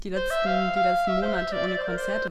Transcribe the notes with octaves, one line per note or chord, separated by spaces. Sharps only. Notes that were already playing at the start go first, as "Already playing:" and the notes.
C5
E5
F5
F5
E5
C5
E5
D5
D5
C5
A#4
C5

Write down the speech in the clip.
die letzten, die letzten Monate ohne Konzerte?